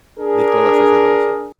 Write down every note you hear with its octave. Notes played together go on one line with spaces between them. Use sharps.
D4 G#4 A#4